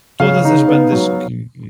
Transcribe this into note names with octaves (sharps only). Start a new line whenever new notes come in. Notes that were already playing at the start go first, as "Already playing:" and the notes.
C#3 F5
D#4
B3
F#3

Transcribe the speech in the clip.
todas as bandas que,